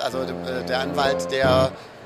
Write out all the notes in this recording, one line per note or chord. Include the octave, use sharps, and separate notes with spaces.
F2
C5
F#2 A#2 D3